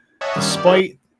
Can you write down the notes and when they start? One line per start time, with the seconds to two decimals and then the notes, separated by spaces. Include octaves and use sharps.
0.21 C#5 D#5 E5 F#5 G#5 A5
0.36 G2 A#2 D#3 G3 C#4
0.50 G4 D5
0.66 D#4 E4 G4 G#4 A#4 F5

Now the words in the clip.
despite